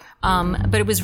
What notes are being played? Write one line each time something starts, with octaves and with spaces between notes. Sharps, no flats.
C#3
E3
G2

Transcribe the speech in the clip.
Um, but it was